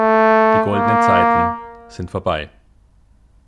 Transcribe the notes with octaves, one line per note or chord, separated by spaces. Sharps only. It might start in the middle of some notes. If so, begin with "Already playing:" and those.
Already playing: A3
A#3